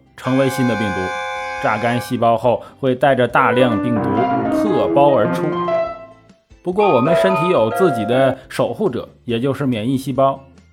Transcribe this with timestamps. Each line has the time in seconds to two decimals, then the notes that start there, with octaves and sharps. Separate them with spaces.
0.24 C5 F#5 G#5 D6
3.37 B4
3.60 D4
3.96 C2
4.17 F5
4.31 A1
4.45 D#4
4.66 G#4
4.85 E3
5.08 D#5
5.25 F3
5.52 C6
5.68 E5
6.79 G4 G#5 A5 D#6
7.05 A#4 B4 C#5 E5 F#5 B5
7.28 A5 D#6
7.71 B4 C5 D5 F5
8.12 C#4 C#5 D5 G5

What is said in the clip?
成为新的病毒。榨干细胞后，会带着大量病毒破包而出。不过，我们身体有自己的守护者，也就是免疫细胞。